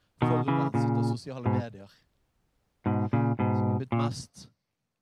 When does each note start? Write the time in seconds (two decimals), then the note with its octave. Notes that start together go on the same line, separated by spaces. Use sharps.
0.22 B2 D#3
0.48 C#3 E3
0.74 A#2 C#3
1.46 G#2 B2
2.86 G#2 B2
3.13 A#2 C#3
3.39 G#2 B2
3.92 A#2